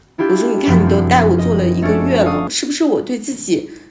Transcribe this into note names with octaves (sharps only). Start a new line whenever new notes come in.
D4 E4 F4 G4
F1 F#2 F3
C4
D#5
A3 C#4 D4 A4 D5
F5 C#6 D#6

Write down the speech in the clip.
我说你看你都带我做了一个月了，是不是我对自己